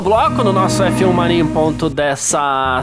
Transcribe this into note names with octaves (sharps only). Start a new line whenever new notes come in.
G#2 B2 A3 D#4